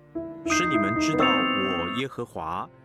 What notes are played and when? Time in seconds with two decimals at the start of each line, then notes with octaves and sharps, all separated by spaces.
0.15 E4
0.45 E4
0.50 D#4 D#6 G6 C7
0.62 D#4
0.74 E4
0.96 D#4
1.13 B3
1.19 C4 C#6 E6 A6 C#7 F7